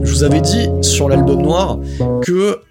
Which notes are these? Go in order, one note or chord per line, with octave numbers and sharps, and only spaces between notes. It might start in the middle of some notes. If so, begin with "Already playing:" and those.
Already playing: D#2 C#3
F2 C#3
C#2 C#3 F3
B2